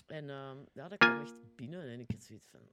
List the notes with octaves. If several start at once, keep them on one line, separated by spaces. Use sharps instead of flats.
A#3 F4 G#5